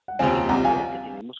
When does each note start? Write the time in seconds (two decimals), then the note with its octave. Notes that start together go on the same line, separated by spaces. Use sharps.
0.08 F#5
0.19 F1 D#2 C#3 F3 C4 F5 G#5
0.49 C2 C3 F3 F#5 A#5
0.65 F5 G#5